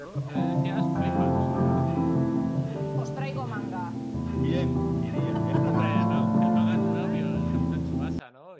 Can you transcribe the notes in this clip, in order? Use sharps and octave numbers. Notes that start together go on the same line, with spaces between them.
D3
F3 C4 E4
D3
F3 C4 E4
F2
C3 F3 A3 E4
F2
C3 F3 A3 E4
E3
A3 C4 E4
E3
A3 C4 E4
D3
G3 D4
D3
G3 D4
A#2
A3 C4 E4
A#2
A3 C4 E4
E2
C3 E3 G3
E2
C3 E3 G3
A2
E3 A3 D4
A2
E3 A3 D4
A2
F3 A3 D4 F4
A2
F3 A3 D4 F4
A2
E3 G3 D4
A2
E3 G3 D4
E2
E3 A3 C4
E2
E3 A3 C4